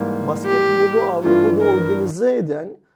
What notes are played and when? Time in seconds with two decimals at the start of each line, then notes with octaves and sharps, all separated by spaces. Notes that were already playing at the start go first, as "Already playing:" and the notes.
Already playing: G#2 E3 G3 A#3
0.46 G4
1.23 G2 E3 A3 F4
1.62 A#4